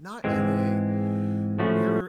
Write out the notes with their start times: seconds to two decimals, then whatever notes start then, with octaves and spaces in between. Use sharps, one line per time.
0.24 G#2 E3 G#3 C4
1.59 A2 F3 A3 C#4 F#4